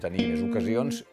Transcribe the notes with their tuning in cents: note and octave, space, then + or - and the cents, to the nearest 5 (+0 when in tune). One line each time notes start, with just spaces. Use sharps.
A#3 +5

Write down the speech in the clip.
tenir més ocasions